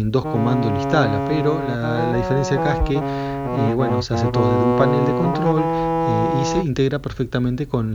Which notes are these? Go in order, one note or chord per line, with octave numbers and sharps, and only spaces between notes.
D#3
C#3
D#3
E3
F#3
E3
D#3
D#3
C#3
B2
C#3
A#2
A#2
B2
A#2
B2
B2
C#3
D#3
E3
E3